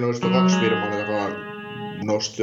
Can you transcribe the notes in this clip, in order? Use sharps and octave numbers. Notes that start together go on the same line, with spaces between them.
F#3
G#3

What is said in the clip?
noista kaksi viiden maalin takaa nosti